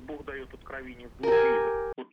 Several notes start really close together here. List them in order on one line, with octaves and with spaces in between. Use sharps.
A#4 G4 G#5